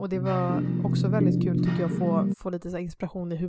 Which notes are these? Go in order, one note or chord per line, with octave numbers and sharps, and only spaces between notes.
C3
F3 A#3 D4
C3
F3 A#3 D4
D3
G3 A#3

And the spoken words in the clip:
Och det var också väldigt kul tycker jag att få, få lite inspiration i hur